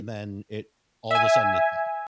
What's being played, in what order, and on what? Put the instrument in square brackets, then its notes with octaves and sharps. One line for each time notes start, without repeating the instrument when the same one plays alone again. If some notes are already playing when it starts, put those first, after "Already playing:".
[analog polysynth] E5 G#5